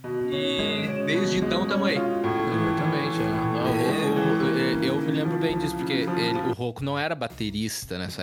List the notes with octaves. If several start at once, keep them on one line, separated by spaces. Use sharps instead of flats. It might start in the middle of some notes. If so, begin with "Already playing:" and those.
B2
C#4
G#3
C#4
B2
G#3
C#4
F4
A2
E3
E3
E3
A2
A2
G#3
E3
A#3
C#3
C#3
F3
F3
C#3
F3
F3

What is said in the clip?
E desde então tamo aí. Exatamente, é. Ah, o É. Rocco, eu, eu me lembro bem disso, porque ele, o Rocco não era baterista nessa